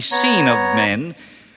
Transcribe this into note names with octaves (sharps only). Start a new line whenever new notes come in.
B3 C#5 A#5